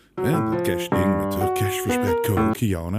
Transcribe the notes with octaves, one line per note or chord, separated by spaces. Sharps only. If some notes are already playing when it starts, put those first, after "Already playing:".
F#3
A2
F3
G2
F#4
B3
A#4
A2